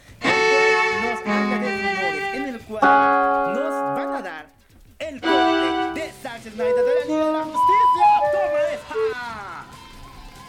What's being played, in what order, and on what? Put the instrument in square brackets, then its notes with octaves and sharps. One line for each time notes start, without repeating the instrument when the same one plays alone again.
[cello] F#4 A4
G#3 F#4
G4
[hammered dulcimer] C#4 G#4 F#5 G#5
[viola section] E4 G4 F#5
[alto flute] B4
D#4
B5
G#5
D5
A4